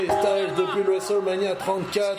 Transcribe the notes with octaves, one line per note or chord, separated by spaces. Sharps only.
G4 D#5 G5 G#5